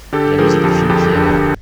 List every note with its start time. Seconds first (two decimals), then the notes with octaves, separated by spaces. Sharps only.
0.13 D3 G4 A4
0.38 F3 G#4 A#4
0.64 F2 G4 A4
0.89 F2 G4 A4
1.15 D3